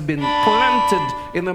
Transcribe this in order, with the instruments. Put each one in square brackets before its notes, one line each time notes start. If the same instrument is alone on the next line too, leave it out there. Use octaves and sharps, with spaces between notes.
[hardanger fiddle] D4 B5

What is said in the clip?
been planted in the